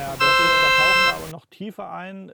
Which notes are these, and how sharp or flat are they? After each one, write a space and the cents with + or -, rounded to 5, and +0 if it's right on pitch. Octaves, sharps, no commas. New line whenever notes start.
C5 +0 E6 +10